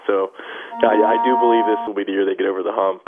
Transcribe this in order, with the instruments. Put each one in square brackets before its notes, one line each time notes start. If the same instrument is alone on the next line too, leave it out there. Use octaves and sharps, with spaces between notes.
[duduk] A#3 [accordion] F5 A#5